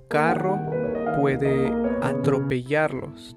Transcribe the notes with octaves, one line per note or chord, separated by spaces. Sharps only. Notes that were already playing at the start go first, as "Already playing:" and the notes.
A#3
D#3 F#5
D#3
A#3 B4
A#3 C#5
D#5
D#3 F5
D#3
A#3 D#5
A#3
B3 C#5
C#3
C#3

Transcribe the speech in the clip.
carro puede atropellarlos,